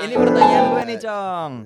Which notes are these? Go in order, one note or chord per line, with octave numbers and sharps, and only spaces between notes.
F3 B3 D4 A4
B4
A5
G5